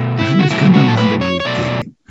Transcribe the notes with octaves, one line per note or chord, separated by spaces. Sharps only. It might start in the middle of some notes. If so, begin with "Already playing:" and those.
Already playing: B2 A3
E4
F#4
B2 F#3 A3 E4
F#4
A4
B4
C#5
C#5
B2 F#3 A3 D5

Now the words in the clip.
А что значит, когда надо говорить тилим?